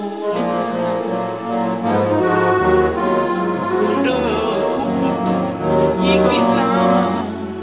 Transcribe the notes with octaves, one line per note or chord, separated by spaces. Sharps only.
G#3
A#2 F3 A#3
A#2 F3
A#2 F#3
A#2 F#3
G#2 F3 A#3
B3
D#4
G#2 F3 F#4
D#2 D#3 F#3
D#2 D#3 F#3 F4
G#2 F#3
F4
G#2 F#3 F#4
F4
C#4
D#2 D#3 F#3 A#3
D#2 D#3 F#3
F2 D#3 F#3 A#3
F2 D#3 F#3
D#2 D#3 F#3
D#2 D#3 F#3
B3
A#2 F#3 A#3
A#2 F#3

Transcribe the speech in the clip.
i. Under hot gick vi samman